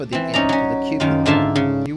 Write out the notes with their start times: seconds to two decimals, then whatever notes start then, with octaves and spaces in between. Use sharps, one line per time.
0.13 E3 C4
0.34 C#4 D#4 D5 A#5
0.49 F#3 C#4
1.00 F#2 D#3 F4
1.26 G#2 D3 F4 E5 A5 C6
1.56 C#3